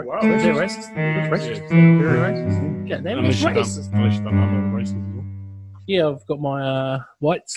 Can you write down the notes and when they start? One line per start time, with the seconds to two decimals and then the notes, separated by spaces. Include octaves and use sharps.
0.22 A3
0.96 D#3
1.70 E3
2.08 B2
2.45 G2
3.18 G2
3.93 G#2
4.29 G2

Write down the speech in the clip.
wow. Is that racist? Yeah, It's racist. yeah. Is that a little Very. bit racist? Yeah. God damn it, Unless it's you've, done, racist. unless you've done other races as well. Yeah, I've got my uh, whites